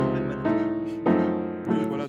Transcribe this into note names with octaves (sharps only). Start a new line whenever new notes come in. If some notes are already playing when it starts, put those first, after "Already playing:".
Already playing: C#2 C3 F3 C4 D#4
A2 A3 D#4
F#2 F3 A3 C4 D#4
A2 F#3 A3